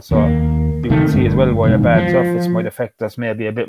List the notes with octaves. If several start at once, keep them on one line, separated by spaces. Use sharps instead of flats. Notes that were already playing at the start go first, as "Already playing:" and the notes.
D#2 G3 A#3
D2 C3 D#3 A3
G1 G2 A3
E1 E2 G#2
F3